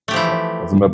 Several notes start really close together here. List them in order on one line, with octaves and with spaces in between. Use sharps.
A3 G4 F3 E4 E3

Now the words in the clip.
So, da sind mhm.